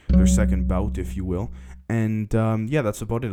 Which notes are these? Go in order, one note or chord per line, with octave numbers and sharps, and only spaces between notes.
C2 F#3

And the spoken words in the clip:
their second bout, if you will. And um, yeah, that's about it.